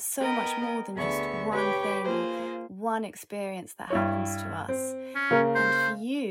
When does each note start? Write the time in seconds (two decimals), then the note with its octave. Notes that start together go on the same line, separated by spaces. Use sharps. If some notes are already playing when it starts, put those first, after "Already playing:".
0.20 B3 A#4 D#5 G5
0.96 D2 D3 B3 G#4 E5 C#6
1.52 G4 B4 C#5 G5 D6
2.03 A#3 F4 G#4 C5
3.90 G2 E4 C#5
4.69 C4
5.15 C#4
5.31 C#3 A#3 A#4
5.55 C5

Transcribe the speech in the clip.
so much more than just one thing or one experience that happens to us. And for you,